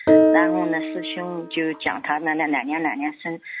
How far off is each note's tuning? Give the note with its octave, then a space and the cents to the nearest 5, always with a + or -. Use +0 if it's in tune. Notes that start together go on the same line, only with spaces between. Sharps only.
D#4 +15 A4 +10